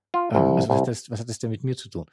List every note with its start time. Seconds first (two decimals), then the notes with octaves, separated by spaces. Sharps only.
0.14 F4
0.35 C2
0.70 C2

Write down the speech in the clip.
Ähm, Mhm. Also was hat, das, was hat das denn mit mir zu tun?